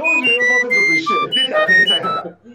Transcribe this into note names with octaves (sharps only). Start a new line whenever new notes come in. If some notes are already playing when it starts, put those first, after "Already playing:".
D#7
F7
B6
C7
D6
F#7
D#5
A#6
F#7
E6